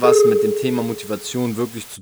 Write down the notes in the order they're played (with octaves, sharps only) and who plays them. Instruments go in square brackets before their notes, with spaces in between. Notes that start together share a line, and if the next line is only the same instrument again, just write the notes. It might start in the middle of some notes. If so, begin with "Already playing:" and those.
[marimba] G#4 A4